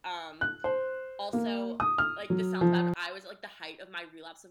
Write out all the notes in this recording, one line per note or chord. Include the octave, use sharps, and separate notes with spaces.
F#6
C5
A#3
D#6
F6
F#3
F3